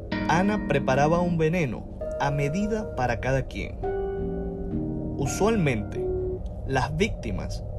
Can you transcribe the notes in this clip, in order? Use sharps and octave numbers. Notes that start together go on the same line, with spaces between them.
G2 A#2 D#4
A#4 D#5
G4 F#5
F3 A#3 C#4
C#3 A3 A#3 D#4
F5 F#5
F#4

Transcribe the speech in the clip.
Ana preparaba un veneno a medida para cada quien. Usualmente, las víctimas